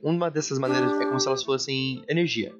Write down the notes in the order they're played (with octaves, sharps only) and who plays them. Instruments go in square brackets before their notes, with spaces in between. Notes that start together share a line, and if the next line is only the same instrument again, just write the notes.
[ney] D4 [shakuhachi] G4